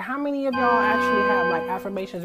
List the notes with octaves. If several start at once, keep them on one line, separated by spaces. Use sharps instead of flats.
F#2 B3 B4 G#5 C6 G6